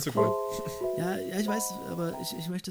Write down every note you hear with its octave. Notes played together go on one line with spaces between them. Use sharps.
G#4 C5 E5 A5 C6
F#4 B4 E5
C5 D#5 F#5 B5
B4 E5 G5 A#5